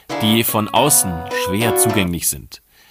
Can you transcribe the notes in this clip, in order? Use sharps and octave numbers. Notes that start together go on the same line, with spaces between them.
D#2 D3 E4 G#4 A4
C#4
C#3 B3 A#5
B4
F3 A3 A#3 D4 E4 F#4
G3 A3 C4 E4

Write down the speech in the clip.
die von außen schwer zugänglich sind.